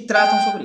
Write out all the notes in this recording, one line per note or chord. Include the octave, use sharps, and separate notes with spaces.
G5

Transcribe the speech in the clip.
tratam sobre